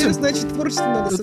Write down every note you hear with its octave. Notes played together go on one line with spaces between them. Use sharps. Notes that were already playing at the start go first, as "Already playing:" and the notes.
Already playing: D3 G3
D3
F4 D5 G5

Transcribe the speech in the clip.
теперь, значит, творчество надо Это